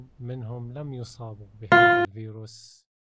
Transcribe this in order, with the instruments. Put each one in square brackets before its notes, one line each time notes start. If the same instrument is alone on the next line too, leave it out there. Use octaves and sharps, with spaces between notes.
[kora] F4